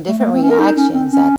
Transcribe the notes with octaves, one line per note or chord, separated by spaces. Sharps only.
A3
A3
A#3
C4
C#4
A#4
D#4
C#4
C4
C#4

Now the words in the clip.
different reactions that